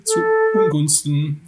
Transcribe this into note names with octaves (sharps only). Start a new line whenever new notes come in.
A4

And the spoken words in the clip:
zu Ungunsten